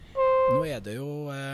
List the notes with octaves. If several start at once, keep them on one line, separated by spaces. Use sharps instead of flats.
C5